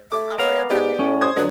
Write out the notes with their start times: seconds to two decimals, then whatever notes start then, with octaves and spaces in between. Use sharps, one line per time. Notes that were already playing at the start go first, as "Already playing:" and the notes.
0.12 A3 E5 D6
0.38 B3 A#4 C#5 F5
0.70 G#2 B3 G4 D5
0.99 A2 C#4
1.21 C5 D#6 G#6
1.36 F2 D3 F#3 D4 B4